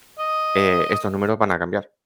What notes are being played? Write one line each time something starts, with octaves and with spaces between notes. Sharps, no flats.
D#5